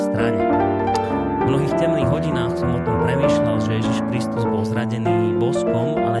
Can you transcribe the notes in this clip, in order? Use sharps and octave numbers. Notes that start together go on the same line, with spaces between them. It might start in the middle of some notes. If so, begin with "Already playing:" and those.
Already playing: G3 A#3 D4 D5
A#3 E4 E5
F4 F5
G2 A5
G4 G5
A#3 A5
G5
A4 A5
C#2
F3 G4 G5
F3 E4 E5
E2
F3
E2
A4
E2
A#4
C#5
A2 D4 D5
A2
A2 C#4 C#5
A2
A#4
A2 A4
A2
F3 F4 F5
F3
D5
A#3 E4 E5
G3 F4 F5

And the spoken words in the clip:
strane. V mnohých temných hodinách som o tom premýšľal, že Ježiš Kristus bol zradený boskom, ale